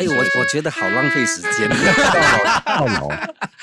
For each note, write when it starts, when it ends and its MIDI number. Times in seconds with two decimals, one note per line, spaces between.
0.10 0.51 73
0.77 1.32 64
1.44 1.76 68
1.82 2.03 69
2.15 2.46 67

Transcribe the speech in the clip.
哎，我我觉得好浪费时间， 到老到老。